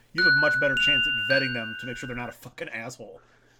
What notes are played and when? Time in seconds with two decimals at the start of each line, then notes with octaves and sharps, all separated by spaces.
0.18 F#6
0.77 F7
1.30 G6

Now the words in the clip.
you have a much better chance at vetting them to make sure they're not a fucking asshole.